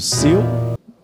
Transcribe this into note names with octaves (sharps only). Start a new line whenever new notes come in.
B2
E2
A#2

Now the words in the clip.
seu,